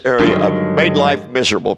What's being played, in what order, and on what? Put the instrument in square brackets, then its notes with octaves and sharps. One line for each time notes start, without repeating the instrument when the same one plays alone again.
[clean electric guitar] G2 D3 D#3 F#3 G#3